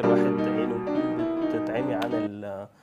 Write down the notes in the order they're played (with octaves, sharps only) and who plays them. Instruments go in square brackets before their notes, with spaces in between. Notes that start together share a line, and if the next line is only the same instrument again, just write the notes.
[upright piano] B2 G3 A#3 [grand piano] D4
[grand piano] D#4
D4
D#4
E4
E4
D#4
D4
D#4